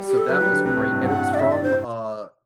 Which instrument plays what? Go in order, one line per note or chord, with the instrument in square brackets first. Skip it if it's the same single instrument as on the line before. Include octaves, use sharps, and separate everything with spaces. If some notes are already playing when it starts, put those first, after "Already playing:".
Already playing: [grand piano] G3
[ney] G4
A4
[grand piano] F#3 [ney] B4
[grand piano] G3
D3
[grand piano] C3 [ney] B4
[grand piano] A2
G2
[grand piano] G2 [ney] F#5
[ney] D5
E5
D5
C5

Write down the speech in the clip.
So that was great, and it was from uh,